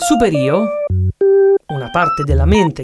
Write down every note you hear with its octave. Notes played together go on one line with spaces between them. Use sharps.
F5
D5
F#2
G4
G5
E6
D#2
A#5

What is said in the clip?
superio, una parte della mente